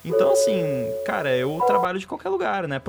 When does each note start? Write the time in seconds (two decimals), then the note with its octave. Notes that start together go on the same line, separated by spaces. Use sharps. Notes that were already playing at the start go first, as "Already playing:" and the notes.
0.10 F#4 A4 C#5
1.60 B4 F#5 B5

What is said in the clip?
Então, assim, cara, eu trabalho de qualquer lugar, né?